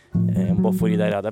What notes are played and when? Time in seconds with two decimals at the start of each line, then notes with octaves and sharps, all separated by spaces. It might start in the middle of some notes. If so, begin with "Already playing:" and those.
0.15 A2 F3
0.36 F#3
0.49 F3
0.58 F#3
0.80 F3